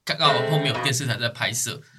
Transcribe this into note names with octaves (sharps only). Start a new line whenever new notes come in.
G#3 A3 C4
F2 B2